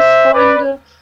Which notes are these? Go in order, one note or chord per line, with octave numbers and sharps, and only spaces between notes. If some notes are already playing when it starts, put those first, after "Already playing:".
Already playing: C5 E5
B4 D5